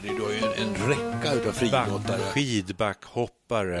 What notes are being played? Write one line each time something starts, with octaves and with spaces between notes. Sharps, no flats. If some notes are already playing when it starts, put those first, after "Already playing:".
F#4
B3
C#5
G3
C#3
A#3
A#2
A#3
C3
G#2
A#2
A4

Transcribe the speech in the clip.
det är då en, en räcka utav Back, friidrottare. skidbackhoppare.